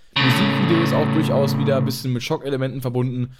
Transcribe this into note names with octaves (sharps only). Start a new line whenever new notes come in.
A2 C#3